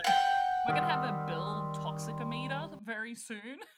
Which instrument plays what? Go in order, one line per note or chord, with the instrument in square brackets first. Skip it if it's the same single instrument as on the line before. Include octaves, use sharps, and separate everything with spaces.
[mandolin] F#5 G5
[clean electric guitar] D#3 G3 C4